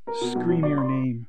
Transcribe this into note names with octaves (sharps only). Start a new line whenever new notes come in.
A#4
B2
B1
F#3
D5
C6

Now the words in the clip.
scream your name